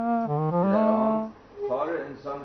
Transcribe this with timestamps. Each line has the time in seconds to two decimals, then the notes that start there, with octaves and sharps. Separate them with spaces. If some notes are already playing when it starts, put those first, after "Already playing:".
Already playing: A#3
0.27 D3
0.39 D#3
0.51 F3
0.64 G3
0.76 A3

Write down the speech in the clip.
که در آن کار انسان